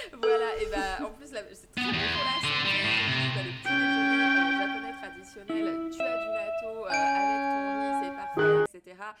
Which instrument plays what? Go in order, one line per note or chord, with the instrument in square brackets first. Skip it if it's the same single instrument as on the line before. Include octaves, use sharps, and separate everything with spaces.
[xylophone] A4
[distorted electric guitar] B3
E2
C6
D3
G3
A2
C3
[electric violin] C#4 G5
[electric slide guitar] E4
E5
[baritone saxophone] C#4 [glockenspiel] G#5 G6 D7
[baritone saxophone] D#3 [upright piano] G#4 F#6